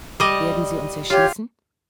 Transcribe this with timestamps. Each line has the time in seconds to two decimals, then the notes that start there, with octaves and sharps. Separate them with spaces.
0.20 G3 D#5
1.10 F4 G4 C#5